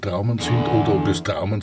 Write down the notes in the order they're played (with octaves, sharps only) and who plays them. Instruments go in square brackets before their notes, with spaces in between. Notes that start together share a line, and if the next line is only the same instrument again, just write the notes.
[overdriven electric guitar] E2 [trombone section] D3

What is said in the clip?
Traumen sind oder ob es Traumen